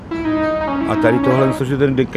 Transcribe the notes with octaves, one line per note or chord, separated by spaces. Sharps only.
E4
D#4
D#4
C#4
E4
D#4
C#4
C#4
E4
D#4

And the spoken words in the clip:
A tady tohle, že ten,